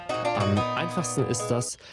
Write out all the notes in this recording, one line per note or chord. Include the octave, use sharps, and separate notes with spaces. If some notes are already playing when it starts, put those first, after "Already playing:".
Already playing: F3
A#2 D#4 F#4
D4 F4
A#2
D#4 F#4
A#2 B3 D#4
A#2
A#2
A#2
G#3